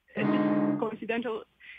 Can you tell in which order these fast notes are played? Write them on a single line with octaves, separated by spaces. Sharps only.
G#3 D3 D#4